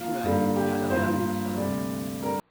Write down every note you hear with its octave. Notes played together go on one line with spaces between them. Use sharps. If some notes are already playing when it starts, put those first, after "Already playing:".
Already playing: F3 A#3 F4
G2 D3 G3 A#3
G4
G2 F3 A#3 C5
D2 C3 G3 D5
D3 G3 A#4